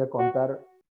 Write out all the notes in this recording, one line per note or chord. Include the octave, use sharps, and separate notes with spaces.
F#4